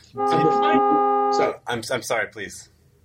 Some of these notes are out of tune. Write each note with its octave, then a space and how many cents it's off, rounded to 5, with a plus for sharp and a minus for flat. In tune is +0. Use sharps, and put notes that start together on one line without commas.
C4 -5 G#4 -30